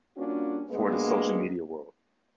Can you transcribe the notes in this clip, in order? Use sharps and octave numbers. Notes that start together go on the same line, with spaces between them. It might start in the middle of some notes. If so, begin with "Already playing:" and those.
G3 A#3 C#4 D4 F4 F#4
D2 G2 G#3 A#3 B3 B4